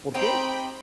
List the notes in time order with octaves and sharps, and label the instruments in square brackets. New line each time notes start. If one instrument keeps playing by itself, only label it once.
[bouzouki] C4 D#4 G4 [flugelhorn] C5 [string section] G5 B5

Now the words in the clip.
¿Por qué?